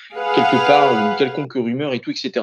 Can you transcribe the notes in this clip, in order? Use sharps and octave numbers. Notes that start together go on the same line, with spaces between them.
G#4 B4 F5 F#5